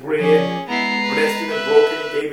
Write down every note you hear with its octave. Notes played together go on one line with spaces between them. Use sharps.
F3 C#4 G#4 C#5 D5
G#3 B3 E4 A#5 C7
B4
E5 F#6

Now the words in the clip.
bread, blessed it and broke it, and gave